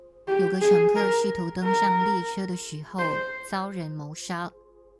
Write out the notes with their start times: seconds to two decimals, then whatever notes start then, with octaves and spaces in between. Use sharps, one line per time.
0.28 G4
0.61 G#4
0.96 A#4
1.64 A#4
2.99 C5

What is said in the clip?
有个乘客试图登上列车的时候遭人谋杀，